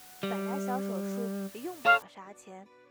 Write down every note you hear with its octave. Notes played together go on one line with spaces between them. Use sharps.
G3
A4 C#5 F5